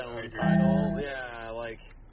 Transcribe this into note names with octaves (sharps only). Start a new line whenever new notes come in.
E2 E3 G3